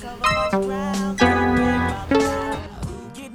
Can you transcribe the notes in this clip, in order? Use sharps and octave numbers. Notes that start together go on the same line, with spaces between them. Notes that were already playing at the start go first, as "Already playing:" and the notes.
D#5 C6 E6
G3
F2 B3 G4 G#5 G#6 B6
C#4 A4